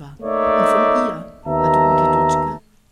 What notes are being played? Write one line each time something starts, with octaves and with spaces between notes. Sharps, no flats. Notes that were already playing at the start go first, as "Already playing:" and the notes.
A3 A#3 D#4 C#5 D5 E5
D#2 B3 E5 A5 A#5